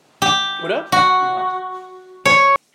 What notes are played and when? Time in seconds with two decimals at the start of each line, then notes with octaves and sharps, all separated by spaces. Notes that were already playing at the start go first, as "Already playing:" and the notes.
0.22 G4
0.92 F#4
2.25 C#5